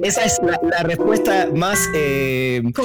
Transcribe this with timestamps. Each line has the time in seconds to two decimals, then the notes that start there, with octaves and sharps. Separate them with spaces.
0.15 B4 F5
0.99 D#4 F4 F#4 B4
1.73 B1 F3 G4 C#6 G6 B6